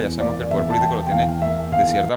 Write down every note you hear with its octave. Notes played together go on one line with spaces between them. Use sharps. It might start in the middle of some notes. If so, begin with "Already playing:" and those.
Already playing: E2
A#3 D5
E2 E5
A5
E3 G5
G5
E2 F5
A#3 E5
E2 F5
F5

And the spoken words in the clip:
Ya sabemos que el poder político lo tiene de cierta